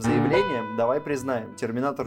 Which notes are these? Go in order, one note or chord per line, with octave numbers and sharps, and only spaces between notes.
A#2 D3
B4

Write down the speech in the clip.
заявлением, давай признаем, Терминатор